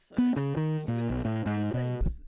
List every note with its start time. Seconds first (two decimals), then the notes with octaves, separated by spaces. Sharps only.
0.18 B3
0.36 C#3
0.57 D#3
0.88 A#2
1.10 B1
1.25 A2
1.46 G#2
1.74 B2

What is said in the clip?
So Yeah. he, wa- he, I can say he was.